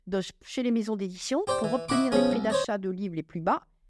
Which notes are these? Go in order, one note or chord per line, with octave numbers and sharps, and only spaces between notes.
G4 C5 D5 G5
E3
E4 F#4 D#5 F#5 B5 D6
B2 F3 C#4 G#4
C2
C5 C#5 D#5